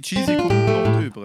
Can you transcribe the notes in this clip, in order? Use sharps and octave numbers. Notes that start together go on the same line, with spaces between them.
C4
D4
F4
A2 G4
A3
A2